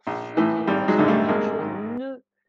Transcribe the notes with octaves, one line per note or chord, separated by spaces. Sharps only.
A#1
A2 E3
G#1 G3
F#3 G#3
F#2 D3
G3 A3
G#1 G#3 A#3
G#2 D#3